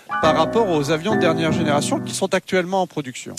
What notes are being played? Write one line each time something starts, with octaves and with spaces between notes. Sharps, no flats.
G#5 D6 F#6
B1 C4 D#5 C#6 A6
A2 C3 G4 F#5 A6
A1 G2 B2